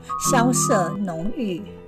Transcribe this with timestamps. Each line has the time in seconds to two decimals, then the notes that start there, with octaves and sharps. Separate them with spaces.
0.09 C#6 D#6
0.24 D#3 G3 C4 F4 C#6 D#6
0.55 D6
0.63 D#6
0.70 C6 D6